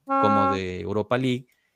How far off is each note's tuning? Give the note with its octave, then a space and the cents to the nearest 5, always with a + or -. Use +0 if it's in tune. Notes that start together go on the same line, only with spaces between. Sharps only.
C#4 -35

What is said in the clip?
como de Europa League?